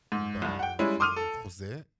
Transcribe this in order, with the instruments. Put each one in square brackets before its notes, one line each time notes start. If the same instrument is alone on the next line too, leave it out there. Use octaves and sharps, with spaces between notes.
[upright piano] G#2
C2 G2
F#5 G5
G3 G#3 C#4 E4
C6 D6 D#6 F6 D#7 F7
A4